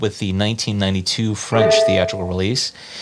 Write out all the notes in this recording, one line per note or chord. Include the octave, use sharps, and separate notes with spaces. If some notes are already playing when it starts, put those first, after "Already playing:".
G#4 A4 E5 G#5